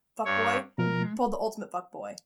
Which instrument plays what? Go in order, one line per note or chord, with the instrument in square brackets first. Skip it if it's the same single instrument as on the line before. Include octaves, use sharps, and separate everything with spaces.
[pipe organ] G2 C#5
[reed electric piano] B2 F3 [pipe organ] A#4